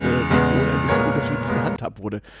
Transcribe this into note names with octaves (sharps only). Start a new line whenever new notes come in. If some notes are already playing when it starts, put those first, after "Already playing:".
Already playing: E2 C#3 G#3 B3
E2 C#3 G#3 B3
A#2 G#3 B3 A#4 C#5
A#2 G#3 B3